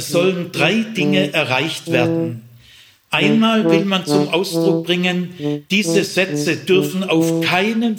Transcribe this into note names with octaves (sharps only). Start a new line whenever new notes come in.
D3
E3
D3
E3
D3
E3
D3
E3
D3
E3
D3
D3
E3